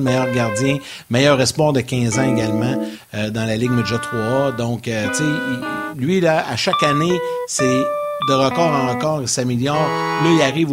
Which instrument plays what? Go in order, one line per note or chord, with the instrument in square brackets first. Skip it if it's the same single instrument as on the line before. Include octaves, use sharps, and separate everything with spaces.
[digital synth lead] C5
[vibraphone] A3 D#4 E4 B4 C#5 E5
[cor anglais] D4
[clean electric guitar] C4 D#5 [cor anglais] B4
[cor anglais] D4 [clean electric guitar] D#4 G#4
[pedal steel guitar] D6
B4
D5
D6
B3
[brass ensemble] E3 B4 [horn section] G#4 [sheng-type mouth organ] A#5 B5 C#6